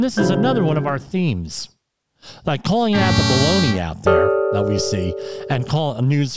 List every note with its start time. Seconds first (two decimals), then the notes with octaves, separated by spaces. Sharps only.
0.17 A#1 C#3 F#3 E4 C5 G6
2.94 F#2 A2 A3 C#4 G4
4.06 G4 A4 C#5 D5 D#6 F6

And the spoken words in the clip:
this is another one of our themes. Like calling out the baloney out there that we see and call it news